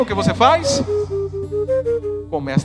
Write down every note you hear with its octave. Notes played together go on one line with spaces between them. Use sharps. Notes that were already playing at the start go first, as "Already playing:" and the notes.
E5
E5
C#5
G#4
G4
G4
G#4
C5
A#4
G#4